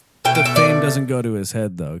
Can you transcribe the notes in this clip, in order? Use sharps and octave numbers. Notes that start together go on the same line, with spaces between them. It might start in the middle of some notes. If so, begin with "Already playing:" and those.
B2 A3 G5
G5
E5
D5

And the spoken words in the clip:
the fame doesn't go to his head though.